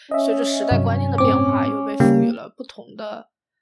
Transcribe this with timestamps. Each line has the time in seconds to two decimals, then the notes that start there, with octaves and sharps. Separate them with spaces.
0.11 C#4 D#5 E5
0.71 G2 C3 F#3
1.18 A2 C4 D6
2.00 C#3 G3 A#3 G4